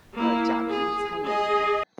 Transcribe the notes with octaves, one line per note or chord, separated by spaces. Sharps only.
A#3 E4
G#4
G#4 D#5